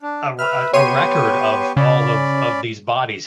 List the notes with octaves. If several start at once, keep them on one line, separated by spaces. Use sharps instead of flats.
D4
B4 E5 F6
B3 G4 C#5 C6 C#6 D#7
C#3 C#4 D5 B5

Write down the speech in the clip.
a, a record of all of, of these bodies?